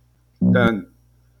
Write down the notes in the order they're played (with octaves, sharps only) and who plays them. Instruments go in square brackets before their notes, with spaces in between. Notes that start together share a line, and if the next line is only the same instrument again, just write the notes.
[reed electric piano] A2 F#3 B3